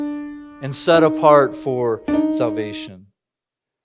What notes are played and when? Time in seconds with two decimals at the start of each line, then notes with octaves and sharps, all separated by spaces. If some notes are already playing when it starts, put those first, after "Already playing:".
Already playing: D4
0.94 D#4
2.08 D4
2.13 D#4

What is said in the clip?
and set apart for salvation.